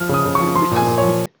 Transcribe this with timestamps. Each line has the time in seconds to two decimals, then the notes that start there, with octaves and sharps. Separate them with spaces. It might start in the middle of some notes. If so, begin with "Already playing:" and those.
Already playing: F3 F6
0.09 C#3 D#6
0.25 C#3
0.35 F3 C#6
0.55 F3 C6
0.71 A#2 G#5
0.87 A#2
0.98 F3 C#5